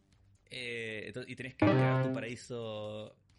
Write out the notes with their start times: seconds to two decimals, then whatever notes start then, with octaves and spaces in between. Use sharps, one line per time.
1.62 G#2
1.67 G3
1.72 C3